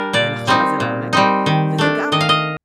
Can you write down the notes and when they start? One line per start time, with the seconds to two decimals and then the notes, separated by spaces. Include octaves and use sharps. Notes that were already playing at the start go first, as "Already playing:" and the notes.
Already playing: G3 D4 A#4
0.13 A#2 D5
0.47 G3 C4 D#4
0.80 A#2
1.13 G3 C4 D#4
1.46 D#3
1.78 A3 D4
2.12 D#3 D#5
2.21 F5
2.29 D#5